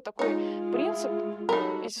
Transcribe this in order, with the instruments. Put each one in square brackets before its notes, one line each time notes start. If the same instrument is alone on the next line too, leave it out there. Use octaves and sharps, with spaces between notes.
[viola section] G#3 F4 [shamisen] D#4 C#5
[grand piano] E4 G#4
[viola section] F#3 G3 F#4 [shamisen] D#4 A#4 [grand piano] A4 B5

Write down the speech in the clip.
такой принцип, если